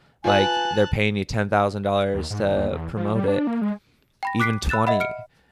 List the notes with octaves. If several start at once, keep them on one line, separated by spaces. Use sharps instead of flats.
F4 B4 G#5 A5 F#6
D#2
G#2
D#1
D#2
E2
F3
G3
D4
A#3
G#3
G5 B5 A#6
D6 F#6 B6 C7 D7
B5 E6 F#6 A6 E7
D#5 E5 F#5 B5
F6 C#7 D7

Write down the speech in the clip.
Like they're paying you ten thousand dollars to promote it, even twenty.